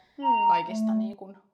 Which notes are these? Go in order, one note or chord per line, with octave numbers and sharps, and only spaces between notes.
A#5
A3